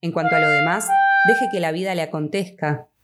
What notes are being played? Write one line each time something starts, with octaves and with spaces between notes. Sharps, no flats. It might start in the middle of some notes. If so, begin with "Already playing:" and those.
F5
G5